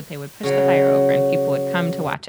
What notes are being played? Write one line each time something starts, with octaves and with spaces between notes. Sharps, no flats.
C#3 F#3